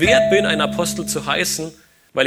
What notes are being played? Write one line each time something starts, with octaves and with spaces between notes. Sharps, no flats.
C#2 G#3 E5 A6